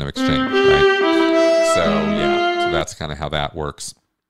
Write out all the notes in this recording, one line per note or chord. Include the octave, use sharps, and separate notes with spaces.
C4
G4
E4
E5
G#3
F4